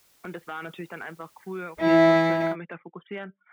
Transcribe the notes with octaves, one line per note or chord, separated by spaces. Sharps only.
E3 E4